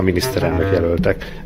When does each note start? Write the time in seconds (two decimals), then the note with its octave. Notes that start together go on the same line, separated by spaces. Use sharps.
0.22 C3
0.31 G2
0.40 C#3
0.49 F#2
0.58 G2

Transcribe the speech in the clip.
miniszterelnök jelöltek.